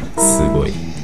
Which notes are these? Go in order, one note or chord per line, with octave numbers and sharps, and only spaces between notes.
G3 E4 A#4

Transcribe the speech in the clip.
すごい。